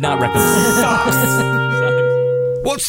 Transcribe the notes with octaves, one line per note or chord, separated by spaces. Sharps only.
F#2 G#4 A#4
E2 G2 B2 G#4
C3 G3
B4